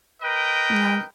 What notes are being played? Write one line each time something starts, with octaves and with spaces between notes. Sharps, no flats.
A#4 B4 D#5 G5